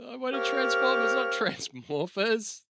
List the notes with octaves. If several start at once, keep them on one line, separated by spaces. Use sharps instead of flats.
A#3 C4 G4 A#4 C#5 F6